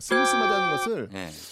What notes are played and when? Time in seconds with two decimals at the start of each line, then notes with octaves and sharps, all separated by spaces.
0.11 F#4 C5 G5 D6 G#6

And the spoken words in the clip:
슴슴하다는 것을 네.